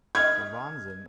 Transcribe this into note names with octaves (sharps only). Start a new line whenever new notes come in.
D#5 F6 G#6